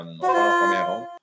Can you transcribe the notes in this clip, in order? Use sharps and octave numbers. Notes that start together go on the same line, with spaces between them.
F#4
C5
F4